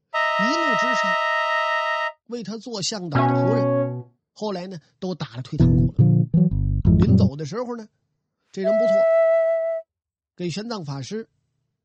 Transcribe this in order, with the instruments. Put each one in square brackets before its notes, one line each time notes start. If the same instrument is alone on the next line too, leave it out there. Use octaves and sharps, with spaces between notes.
[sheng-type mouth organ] D#5 E5 A#5
[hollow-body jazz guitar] B2 E5 [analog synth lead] C#4
[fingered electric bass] F#1 B2 E3
A#2 D3 F3
E3 F#3
G1
G#1 F2 E3 G#3
F#2 A#2 F#3 G3
[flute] E5